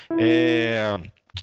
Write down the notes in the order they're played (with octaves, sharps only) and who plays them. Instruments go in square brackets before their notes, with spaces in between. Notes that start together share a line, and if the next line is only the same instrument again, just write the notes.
[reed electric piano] E4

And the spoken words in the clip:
é